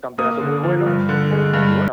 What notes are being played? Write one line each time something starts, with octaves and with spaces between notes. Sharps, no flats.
A#3 D#6
D3
F3
G2
D3
G#3
G2